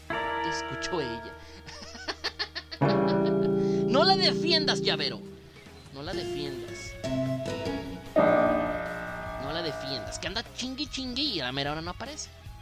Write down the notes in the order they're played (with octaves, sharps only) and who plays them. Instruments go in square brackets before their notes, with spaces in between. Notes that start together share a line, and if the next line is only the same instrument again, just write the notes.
[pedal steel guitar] E4 A4 A#4 D5
[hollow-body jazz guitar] C#3 E3 G3
[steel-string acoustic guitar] F4
C#5
C3 E5
E4 B4 A#5
C#4 A#4
[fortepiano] A#1 D4 D#4